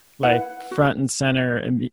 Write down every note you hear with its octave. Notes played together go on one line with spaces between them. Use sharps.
E4 B4 F#5
F#4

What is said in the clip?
like front and center